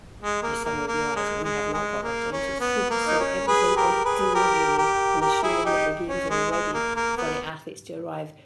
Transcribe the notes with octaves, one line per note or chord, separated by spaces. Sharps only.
G#3
A#3
A#3
A#3
G#3
G#3
G#3
A#3
C#4
B3
A#3
D#4
C#4
G#4 B4
G4 A#4
G#4 B4
G4 A#4
G4 A#4
G4 A#4
E4 G#4
D#4 G4
C#4
G#3
G#3
A#3
A#3
B3